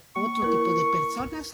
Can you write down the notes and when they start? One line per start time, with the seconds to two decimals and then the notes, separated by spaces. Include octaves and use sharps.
0.16 A#3 C#6
0.42 E4 A#4 B4